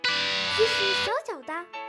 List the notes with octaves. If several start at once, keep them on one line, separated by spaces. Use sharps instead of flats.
B4 D5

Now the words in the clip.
即使小小的、